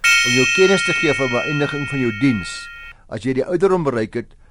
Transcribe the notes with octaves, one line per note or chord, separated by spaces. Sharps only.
F6 A#6 C#7 D#7 E7 G7